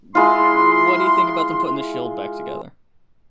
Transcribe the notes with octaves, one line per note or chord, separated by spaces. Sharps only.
G#3 E4 F4 C6